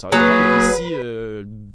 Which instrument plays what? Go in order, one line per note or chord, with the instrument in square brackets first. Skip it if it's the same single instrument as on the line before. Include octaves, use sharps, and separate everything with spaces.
[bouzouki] F#3 [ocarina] A#3 [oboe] G#4 [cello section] B4